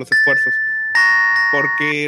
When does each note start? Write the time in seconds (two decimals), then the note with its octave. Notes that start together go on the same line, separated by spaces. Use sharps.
0.12 A6
0.95 A#5 C#6 F#6 A#6
1.36 A#6